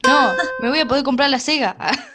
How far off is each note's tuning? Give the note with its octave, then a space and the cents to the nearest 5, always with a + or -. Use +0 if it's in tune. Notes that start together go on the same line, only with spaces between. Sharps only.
C5 -20